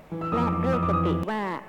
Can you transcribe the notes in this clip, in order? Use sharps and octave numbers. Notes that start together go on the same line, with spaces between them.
E3
E6
F2 D#6
D6
F2 D6
E6
F2 D#6
D6
E3 D#6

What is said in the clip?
และเรียกสติว่า